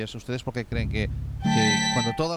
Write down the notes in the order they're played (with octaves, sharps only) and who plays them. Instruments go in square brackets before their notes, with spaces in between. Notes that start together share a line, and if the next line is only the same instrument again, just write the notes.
[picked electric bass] G#1 C#2
[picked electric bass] D3 F#3 A3 [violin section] G5 A5 B6